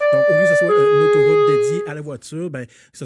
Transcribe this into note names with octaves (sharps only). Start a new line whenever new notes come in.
D5
G#4